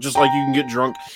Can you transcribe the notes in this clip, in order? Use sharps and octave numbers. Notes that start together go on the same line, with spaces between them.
G5 A#5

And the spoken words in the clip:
just like you can get drunk